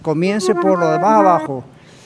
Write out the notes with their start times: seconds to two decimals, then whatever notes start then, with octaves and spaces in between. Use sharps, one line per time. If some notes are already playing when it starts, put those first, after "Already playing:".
0.24 G#4
0.39 F#4
0.54 F4
0.63 D#4
0.73 F4
1.07 D4
1.14 D#4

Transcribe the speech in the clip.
Comience por lo de más abajo.